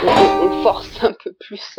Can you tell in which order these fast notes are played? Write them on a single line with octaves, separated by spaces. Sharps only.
C#5 D#4 G5 G4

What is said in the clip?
on, on- force un peu plus.